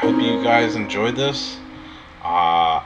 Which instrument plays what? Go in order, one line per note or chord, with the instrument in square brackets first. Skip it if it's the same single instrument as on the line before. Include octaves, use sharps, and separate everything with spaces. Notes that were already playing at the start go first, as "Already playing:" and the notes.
[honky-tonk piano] C4 C#4 D#4 A#4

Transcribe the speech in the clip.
hope you guys enjoyed this. Uh,